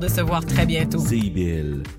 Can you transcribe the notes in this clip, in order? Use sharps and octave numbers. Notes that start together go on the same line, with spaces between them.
A2
E3
C2
A3
D3 A3
A2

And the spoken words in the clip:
de se voir très bientôt. CIBL